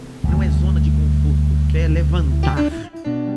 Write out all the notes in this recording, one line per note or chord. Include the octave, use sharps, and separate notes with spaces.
D2 G3 A3